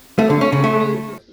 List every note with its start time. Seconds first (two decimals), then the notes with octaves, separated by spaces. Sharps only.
0.19 A3
0.30 D3
0.41 C#4
0.52 C#3
0.64 A3